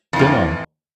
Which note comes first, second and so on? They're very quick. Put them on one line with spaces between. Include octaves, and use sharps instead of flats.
F2 E3 A2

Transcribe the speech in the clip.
Genau.